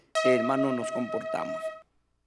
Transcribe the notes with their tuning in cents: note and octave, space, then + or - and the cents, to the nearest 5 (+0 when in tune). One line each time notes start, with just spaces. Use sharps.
D#5 +45